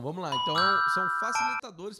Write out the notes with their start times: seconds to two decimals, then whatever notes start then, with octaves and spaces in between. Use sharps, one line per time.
0.32 B5
0.55 D6 E6 F6 G6
1.35 A5 D7